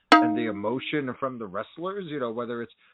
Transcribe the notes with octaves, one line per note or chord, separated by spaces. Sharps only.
D#4 F5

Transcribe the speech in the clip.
and the emotion from the wrestlers, you know, whether it's